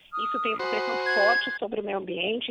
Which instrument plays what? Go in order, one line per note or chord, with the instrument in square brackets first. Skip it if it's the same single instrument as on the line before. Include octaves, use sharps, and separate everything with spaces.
[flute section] D#6 F6
[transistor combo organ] F#4 C5 [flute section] G#5 B5
[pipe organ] G#6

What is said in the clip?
Isso tem uma pressão forte sobre o meio ambiente.